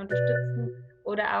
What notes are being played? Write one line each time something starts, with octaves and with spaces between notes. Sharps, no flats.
B2 B4 D5